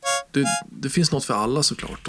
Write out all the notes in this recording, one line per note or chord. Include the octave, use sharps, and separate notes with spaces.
C#5 F5
F5 G#5